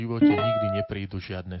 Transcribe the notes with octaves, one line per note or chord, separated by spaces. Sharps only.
D4
G#4
E5